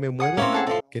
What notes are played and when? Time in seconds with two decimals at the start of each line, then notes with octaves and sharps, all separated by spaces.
0.20 G#4 F#5 D#6
0.37 A#3 C4 C#4 E4 C#5
0.52 G#4 A4 F#5
0.67 A2 F3 A4 C6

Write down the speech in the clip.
me mueve que